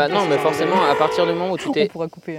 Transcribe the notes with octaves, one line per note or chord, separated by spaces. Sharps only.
F#4 G#4
A4 B4